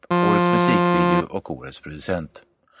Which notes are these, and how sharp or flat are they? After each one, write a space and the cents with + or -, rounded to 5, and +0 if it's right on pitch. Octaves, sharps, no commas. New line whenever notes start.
F3 +10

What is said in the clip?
Årets musikvideo och Årets producent.